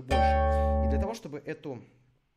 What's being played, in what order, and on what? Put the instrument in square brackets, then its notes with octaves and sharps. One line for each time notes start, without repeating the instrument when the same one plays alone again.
[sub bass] D2 [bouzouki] A3 C#5 G5